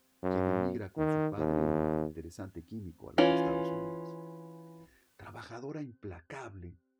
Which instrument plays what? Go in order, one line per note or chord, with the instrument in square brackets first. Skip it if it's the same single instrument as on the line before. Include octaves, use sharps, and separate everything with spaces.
[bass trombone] F#2
D#3
D#2
[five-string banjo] E3 C#4 F4